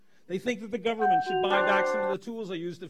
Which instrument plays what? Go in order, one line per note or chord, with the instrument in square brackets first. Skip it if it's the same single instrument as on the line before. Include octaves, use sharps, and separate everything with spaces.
[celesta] F#5 G6
F#4 F7
[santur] D4 C5 [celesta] G5 F#6 C7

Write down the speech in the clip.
They think that the government should buy back some of the tools I use to